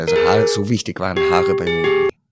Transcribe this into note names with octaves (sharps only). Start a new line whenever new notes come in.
A#4
G#4
G4
G#4
G4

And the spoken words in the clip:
Also Haare, so wichtig waren Haare bei mir noch nie.